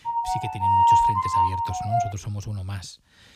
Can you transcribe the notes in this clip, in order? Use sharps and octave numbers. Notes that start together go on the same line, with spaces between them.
A#5
F#5
A5
A#5
C6
A#5
F#5
F5